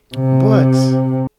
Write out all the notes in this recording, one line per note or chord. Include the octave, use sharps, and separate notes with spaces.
C3